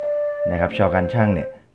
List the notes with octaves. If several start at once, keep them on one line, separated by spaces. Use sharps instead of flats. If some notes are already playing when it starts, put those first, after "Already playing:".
Already playing: D5
C5